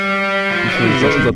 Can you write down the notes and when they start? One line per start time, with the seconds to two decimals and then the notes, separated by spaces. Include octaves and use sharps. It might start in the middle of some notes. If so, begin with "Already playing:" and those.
Already playing: G3
0.51 F3
0.69 F#3
0.87 E3
1.04 D#3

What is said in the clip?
bin ich noch Wir nicht unseren.